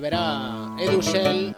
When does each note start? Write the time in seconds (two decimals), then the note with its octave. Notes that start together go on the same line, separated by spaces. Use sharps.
0.12 A2
0.87 G#2 D3 D4
1.06 E3 E4
1.25 D3 D4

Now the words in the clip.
verá Edu Shell